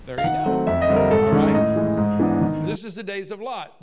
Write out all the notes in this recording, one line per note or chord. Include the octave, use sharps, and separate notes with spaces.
F5
D#3 F#5
F#3 A3 C4
F2 E5
D#5
D3 G3 C4
A#4
G#2 A4
D#3 G#3 C#4
A2 D#5
E3 G#3
G#2
E3 G#3 B3 D4
D#3